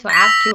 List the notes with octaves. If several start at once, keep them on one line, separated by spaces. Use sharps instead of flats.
E6 A#6 B6 F7